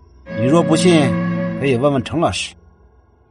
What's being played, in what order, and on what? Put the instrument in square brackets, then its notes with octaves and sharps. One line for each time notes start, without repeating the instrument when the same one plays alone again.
[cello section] A2 F3 B3 C#5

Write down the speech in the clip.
你若不信，可以问问程老师。”